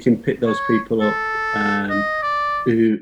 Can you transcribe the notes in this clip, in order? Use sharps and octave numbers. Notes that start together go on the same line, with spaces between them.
C#5
A4
D#5
D5